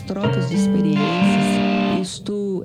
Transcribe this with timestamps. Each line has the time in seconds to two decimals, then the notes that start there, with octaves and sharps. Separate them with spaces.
0.24 C3 C#4 A#4
0.51 G3 A4
0.96 D4 F4
1.22 G3 A#3 G4